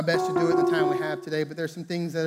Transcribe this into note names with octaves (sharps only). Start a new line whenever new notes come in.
F#4
F4
F#4
F4
F#4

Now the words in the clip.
best to do it in the time we have today. But there's some things that